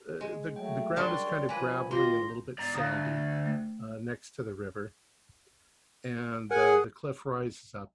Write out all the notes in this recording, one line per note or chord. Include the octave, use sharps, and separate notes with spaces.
G#3
F#3 A3 G5
F#3 G3 D4 A#4 C#5 D5 G5 C6
F3 A#3 B4 G#5 B5
D#3 A#3 F4 C6 G6 A#6
D5 A#5
D2 F5 A#5 D#6
A3
G#4 A#4 F#5 G#5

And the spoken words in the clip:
Uh, the The ground is kind of gravelly and a little bit sandy uh, next to the river, and the cliff rises up.